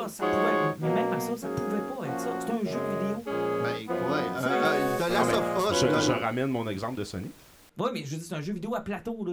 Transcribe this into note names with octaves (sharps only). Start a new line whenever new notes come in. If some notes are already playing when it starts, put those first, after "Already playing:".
F3 G#3 D#4 F#4 C#5
B2 F#3 A#3
G#2 F#3 A#3 C#4 G#4
A#2 F3 A#3 C#4 F#4
F#2 C#3 G#3
A#2 F3 G#3 C#4 G#4
F#2 F3 B3
G#3 B3 F#4 C#5
A#2 F3 G#3
B2 F#3 C#4 F4 B4